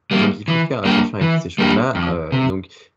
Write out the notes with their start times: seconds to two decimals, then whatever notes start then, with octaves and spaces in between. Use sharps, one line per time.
0.11 G3 A#3
0.48 E3
0.85 G3 A#3 D4 G4
1.21 E3
1.58 G3 A#3 D4 G4
1.95 F2
2.32 C3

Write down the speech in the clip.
Donc, il faut faire attention avec toutes ces choses-là. donc,